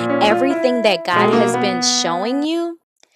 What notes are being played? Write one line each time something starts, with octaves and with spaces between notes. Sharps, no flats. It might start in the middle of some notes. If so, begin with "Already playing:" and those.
Already playing: A#2 F3
C#4
F4
E4
B2 G#3
A3
A#3
B3